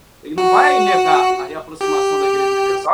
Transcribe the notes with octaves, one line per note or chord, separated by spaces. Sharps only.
F#4
G4